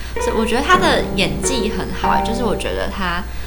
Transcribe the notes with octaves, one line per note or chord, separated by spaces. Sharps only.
A#4 B4
C3 D#3 E3 G3 A3 A#3
F#4 A4 A#4
C2 A2 G3 G5 A#5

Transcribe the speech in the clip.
所以我觉得他的演技很好，就是我觉得他